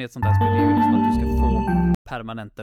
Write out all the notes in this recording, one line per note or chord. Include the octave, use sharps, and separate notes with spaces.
G2 A5
A#3 A5
D4 A5
A#3 A5
G3
C2
C2
G3
F3 G5